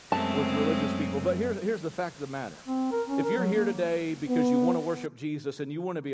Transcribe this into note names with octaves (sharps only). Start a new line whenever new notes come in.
F#2 G#3 A3 C4 A5
C4
A#4
C#4
A#4
F#3
A#3
B3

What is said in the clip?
with religious people. But here's, here's the fact of the matter. If you're here today because you want to worship Jesus and you want to be